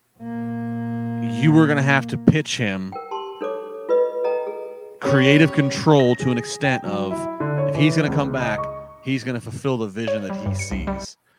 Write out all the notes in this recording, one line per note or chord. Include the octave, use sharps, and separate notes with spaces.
A#2 A#3
A#4 G5
G4 A5 C6
D4 A4 C#5 D6
F4 B4 D#5
A4 D#5 G5 A#5
G#4
B3 C#4 G4 C#5
A#6
G#4
G5
F#3
E4
D3
C#5
E3
C#2
D#5
C#6
C#5
G3
G2
C#7
C2
G3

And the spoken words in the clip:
you were going to have to pitch him creative control to an extent of if he's going to come back, he's going to fulfill the vision that he sees.